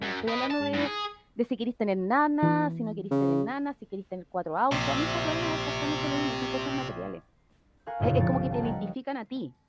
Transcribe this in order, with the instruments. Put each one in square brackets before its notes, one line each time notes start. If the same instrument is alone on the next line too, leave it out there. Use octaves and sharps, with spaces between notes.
[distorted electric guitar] F#2
B4 D#5
A5
G#2 E3
G#4
[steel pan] E3
[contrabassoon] C#3
[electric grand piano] A#1 [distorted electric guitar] C3
[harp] A#4 F5 G#5 C#6 F6 F#6
G1 F#2 A#2 C#3 E4
C3 F3 D5 A6 C#7
C2
G5 A5 A#5
G3 A#4 B4 C#5 D#5 F#5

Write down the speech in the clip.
no estoy hablando Sí. de, de si queréis tener nana, si no queréis tener nana, si queréis tener cuatro autos. A mí esa weá me da exactamente lo mismo, son cosas materiales. Es, es como que te identifican a ti,